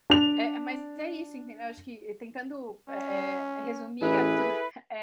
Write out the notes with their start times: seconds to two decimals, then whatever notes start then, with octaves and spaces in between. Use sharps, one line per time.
0.10 D4 F7
2.88 C#4
4.01 A1 E4 G#4 A4 B4